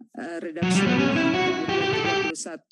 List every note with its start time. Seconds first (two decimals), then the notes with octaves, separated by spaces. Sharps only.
0.63 F#3
0.75 G3
0.87 B3
0.98 C#4
1.16 E4
1.34 F#4
1.69 G4
1.81 G4
1.93 A4
2.05 G4